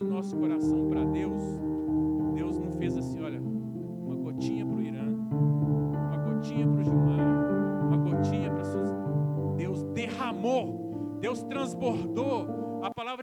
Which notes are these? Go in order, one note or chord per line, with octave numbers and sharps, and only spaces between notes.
G3
D#3
D#2
D#2
G3
D#3
D#2
D#2
F3
C3
C2
A3
F3
C3
C2
A3
A3
D3
D2
D4
A3
D3
D2
D4
G3
D3
G2
D4
G3
D3
G2
D4
A#3
F3
A2
D4
A#3
F3
A2
D4
A#3